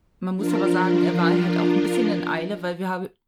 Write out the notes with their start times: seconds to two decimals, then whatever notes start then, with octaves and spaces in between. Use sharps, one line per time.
0.36 F3 D4 F4 A#4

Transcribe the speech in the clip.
Man muss aber sagen, er war halt auch ein bisschen in Eile, weil wir haben